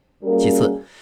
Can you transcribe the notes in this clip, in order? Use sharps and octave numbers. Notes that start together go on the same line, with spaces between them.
F#2 G3 A#3 C#4 G#4 A#4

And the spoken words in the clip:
其次，